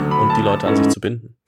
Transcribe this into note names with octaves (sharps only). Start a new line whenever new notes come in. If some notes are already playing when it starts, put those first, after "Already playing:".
Already playing: D2 D3 F#3
B5
A5
G#2 E3 A3 C#4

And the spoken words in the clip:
und die Leute an sich zu binden?